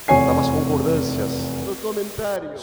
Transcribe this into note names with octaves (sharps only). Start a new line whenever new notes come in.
F1 E2 C#5 G#5 C7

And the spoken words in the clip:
Estavam as concordâncias, los comentarios.